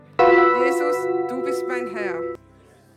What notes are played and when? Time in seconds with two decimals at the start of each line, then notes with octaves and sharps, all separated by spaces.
0.19 F4 F#4 B4 E6 B6